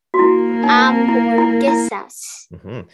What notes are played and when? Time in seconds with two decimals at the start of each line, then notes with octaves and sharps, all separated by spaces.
0.14 F#4
0.19 A#3 E4
0.64 D#4
1.08 E4
1.38 E4
1.67 E4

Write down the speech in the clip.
Hamburguesas.